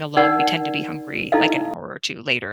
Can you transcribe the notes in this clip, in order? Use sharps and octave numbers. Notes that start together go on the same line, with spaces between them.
D#4 A#4 D5 F#5
D#4 E4 A4 D#5 F5